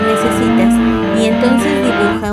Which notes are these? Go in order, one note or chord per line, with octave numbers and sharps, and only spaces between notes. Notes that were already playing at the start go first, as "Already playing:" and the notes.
Already playing: G3 A4
A2
A#3
A2
G3
A#3
G3 G4
E4
A2 F4